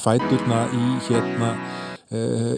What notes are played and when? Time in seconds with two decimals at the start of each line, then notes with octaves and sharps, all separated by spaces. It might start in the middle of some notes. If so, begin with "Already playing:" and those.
0.19 F#2 E3 G#3 B3 D#4 B5
1.13 B2 F#3 C#4 E4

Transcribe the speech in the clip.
fæturna í hérna uh,